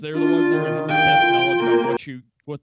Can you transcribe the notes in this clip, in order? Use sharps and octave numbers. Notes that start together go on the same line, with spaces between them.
D4 F4
D#3
F5 G5
F4
A#3